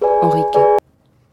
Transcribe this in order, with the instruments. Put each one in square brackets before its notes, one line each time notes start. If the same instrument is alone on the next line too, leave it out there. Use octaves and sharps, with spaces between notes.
[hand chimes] G#4 B4 D5 G#5
G#4 B4 D5 G#5